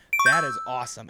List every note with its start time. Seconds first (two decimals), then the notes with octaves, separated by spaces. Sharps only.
0.13 D7
0.19 C#6
0.26 G6
0.32 E6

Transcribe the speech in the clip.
that is awesome.